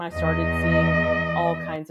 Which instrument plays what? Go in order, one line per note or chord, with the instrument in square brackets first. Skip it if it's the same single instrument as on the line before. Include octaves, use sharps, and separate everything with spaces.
[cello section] E2 D#5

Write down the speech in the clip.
I started seeing all kinds